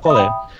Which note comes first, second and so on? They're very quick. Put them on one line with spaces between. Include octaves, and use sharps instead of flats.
E5 D#6 B5 G5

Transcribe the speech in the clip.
colé.